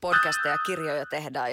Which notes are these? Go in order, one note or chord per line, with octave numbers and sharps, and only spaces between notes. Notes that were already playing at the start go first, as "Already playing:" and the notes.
D#6 E6 F#6 G6 A6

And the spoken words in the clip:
podcasteja, kirjoja tehdään